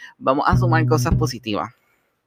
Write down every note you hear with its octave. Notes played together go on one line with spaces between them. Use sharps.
B2
B2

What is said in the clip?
Vamos a sumar cosas positivas.